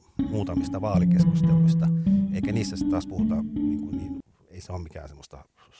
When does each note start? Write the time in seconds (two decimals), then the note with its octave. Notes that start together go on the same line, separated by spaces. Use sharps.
0.19 C#4
0.57 C#4
0.94 F3
1.19 E3
1.43 E3
2.06 G3
2.43 C#4
2.81 D4
3.19 A3
3.56 D4
3.93 C#4